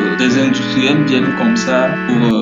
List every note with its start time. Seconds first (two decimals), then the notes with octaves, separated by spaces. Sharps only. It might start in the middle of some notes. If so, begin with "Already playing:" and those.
Already playing: F#3 A3 F#4
0.28 B2 G#3 D4
1.19 F#3 A3 E4
2.10 C#3 E3 G#3